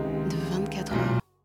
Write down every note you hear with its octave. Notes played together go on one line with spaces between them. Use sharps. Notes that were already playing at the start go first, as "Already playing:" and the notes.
Already playing: C#2 C3 D#3 G#3
B1 A#2 F#3